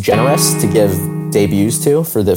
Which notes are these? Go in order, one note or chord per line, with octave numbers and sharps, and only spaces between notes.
D#3 E3 F#3 D#4 F#4 G#4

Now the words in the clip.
generous to give debuts to for the